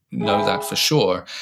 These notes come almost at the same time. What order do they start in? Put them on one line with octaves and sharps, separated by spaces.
G#4 E5 B5 G5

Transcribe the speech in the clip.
know that for sure.